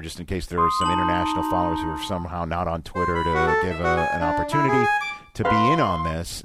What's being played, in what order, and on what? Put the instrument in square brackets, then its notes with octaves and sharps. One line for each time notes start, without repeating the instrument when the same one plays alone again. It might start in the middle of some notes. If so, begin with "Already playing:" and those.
[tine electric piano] C6 D#6
[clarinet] D#4 [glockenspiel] A5 F#7
[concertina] C5
B5
F#4
A4
E5
F#4
G#5
D4
E4
G#4
G#5
D6
[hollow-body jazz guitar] B4 F5 [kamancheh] C6